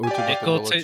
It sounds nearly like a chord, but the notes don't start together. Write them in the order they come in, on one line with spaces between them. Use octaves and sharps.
G#5 G4 D5 G5 F5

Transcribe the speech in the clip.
u teba to Niekoho, bolo ce-